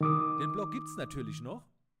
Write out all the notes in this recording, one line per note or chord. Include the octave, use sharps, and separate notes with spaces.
D#3 D6 D#6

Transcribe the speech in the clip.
Den Blog gibt es natürlich noch.